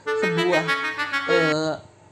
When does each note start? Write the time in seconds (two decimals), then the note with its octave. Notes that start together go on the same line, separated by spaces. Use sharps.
0.07 D4 A4
0.22 D#4
0.37 E4
0.52 D#4
0.68 C#4
0.83 D#4
0.98 D4
1.13 C#4
1.28 C#4 A#4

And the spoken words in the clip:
sebuah uh,